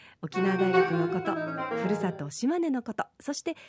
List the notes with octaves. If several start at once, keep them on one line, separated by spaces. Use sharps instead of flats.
C3 F3 F#4
G4
F#4
F#4
A2 E3 G4
F4
F#4
A2 E3 E4
D#4
C#4
C4
A2 E3 A#3
G#3
G3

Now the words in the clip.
沖縄大学のこと、ふるさと島根のこと、そして